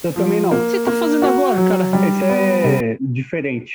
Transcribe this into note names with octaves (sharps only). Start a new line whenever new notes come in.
F3
A#3
A#3
F#4
F#3
G3
B3
C3